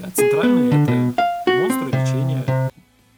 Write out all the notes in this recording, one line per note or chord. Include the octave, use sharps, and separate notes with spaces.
G#4
B3
D3
B2
F5
F#4
C4
C3
C3